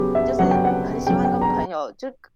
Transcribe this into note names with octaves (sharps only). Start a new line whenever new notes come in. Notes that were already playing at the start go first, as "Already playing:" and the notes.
Already playing: C#3 F#3 B3 G4
E5
C#3 F#3 B3 F#5
G5
F#5
C#3 F#3 B3 G5
G5
A#5